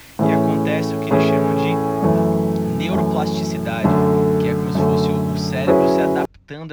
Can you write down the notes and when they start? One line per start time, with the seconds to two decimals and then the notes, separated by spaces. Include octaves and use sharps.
0.19 A2 E3 A3 C#4 G#4
1.11 A2 E3 A3 C#4 G#4
2.03 F#2 E3 A3
2.93 F#2 E3 A3
3.84 F#2 D3 A3
4.75 F#2 D3 A3
5.67 F#3 C#4 E4 G#4 B4